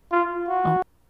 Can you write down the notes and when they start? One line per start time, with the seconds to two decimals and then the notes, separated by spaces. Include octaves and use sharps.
0.12 F4
0.49 F#4